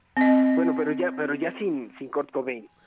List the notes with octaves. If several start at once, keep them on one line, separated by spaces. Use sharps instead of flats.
C4 D#5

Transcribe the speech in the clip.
bueno pero ya pero ya sin sin Kurt Cobain